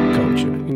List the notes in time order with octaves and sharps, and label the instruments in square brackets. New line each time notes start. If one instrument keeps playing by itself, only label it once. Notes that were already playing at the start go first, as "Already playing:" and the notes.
Already playing: [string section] E2 D3 G3 B3 E4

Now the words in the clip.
culture. You